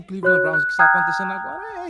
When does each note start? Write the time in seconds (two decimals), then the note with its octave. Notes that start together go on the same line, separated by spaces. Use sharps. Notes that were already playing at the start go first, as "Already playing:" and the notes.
0.23 F#4 C#5 F#6
0.53 F#6
0.79 G5 A#5 D#6 F6 F#6 G#6